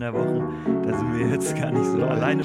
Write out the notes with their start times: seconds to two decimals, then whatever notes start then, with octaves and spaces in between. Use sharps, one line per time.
0.13 D#3 F#3 B3 E4
0.40 D#2
0.66 C#3 F#3 A3
0.92 D#2
1.20 C#3 F#3 A3
1.46 D#3
1.72 F#3 C#4 G#4
1.99 D#3
2.26 F#3 C#4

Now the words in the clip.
der Woche. Da sind wir jetzt gar nicht so Lol, alleine